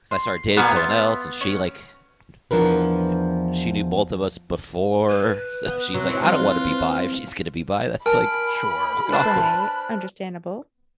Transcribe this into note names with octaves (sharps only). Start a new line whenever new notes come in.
C6
B3 G#4 A#4 F5
F4 E5
C#4
E2 F3 D4 A#4 B4
B4
B3
C3 F#3
C4 E4 C#5
F4
A#4 G#5 A5 B5 F6 D7
D4 B4 C5 A5 F#6